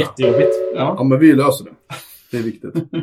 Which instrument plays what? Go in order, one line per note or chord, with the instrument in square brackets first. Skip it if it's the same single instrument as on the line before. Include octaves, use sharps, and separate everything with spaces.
[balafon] F#4 G4 A4 C#5 D5